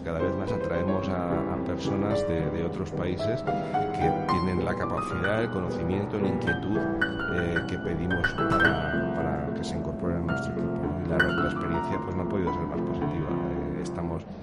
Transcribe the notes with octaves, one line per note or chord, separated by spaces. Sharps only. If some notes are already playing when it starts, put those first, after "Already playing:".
Already playing: F2
C#3 E3 G3 C5
F2 B4
C5
C#3 E3 G3 C5
C#5
F2
C#3 E3 G3
F2
C#3 E3 G3
G#2 D5
D#3 G3 B3
G#2
D#3 G3 B3
G#2 E5
D#3 G3 B3 F5
G#2 F#5
D#3 G3 B3 G5
B1 C6
A#2 G3 B3
B1 D6
D#6
A#2 G3 B3 F6
F#6
B1
A#2 G3 B3
B1
A#2 G3 B3
A1 G6
A2 E3 G3
A1 F#6
F6
A2 E3 G3
F#6
A1 F#6
A2 E3 G3
A1 G6
F#6
A2 E3 G3 E6
E6
G6
C2 F#6
C3 F3 A3
C2
C3 F3 A3
C2
C3 F3 A3
C2 F6
C3 F3 A3
D2
C3 F3 A3
F#6
F6
D2 E6
D6
C3 F3 A3
A#5
D2 C6
C3 F3 A3
D2 B5
C3 F3 A3
D2
C3 F3
D2
C3 F3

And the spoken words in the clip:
Cada vez más atraemos a, personas de, de otros países que tienen la capacidad, el conocimiento, la inquietud eh, que pedimos para, para, que se incorporen a nuestro equipo. ¿no? Y la, la, experiencia pues no ha podido ser más positiva. Eh, estamos